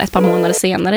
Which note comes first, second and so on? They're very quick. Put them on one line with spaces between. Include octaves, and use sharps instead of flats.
B4 D4 A4 F5 D#5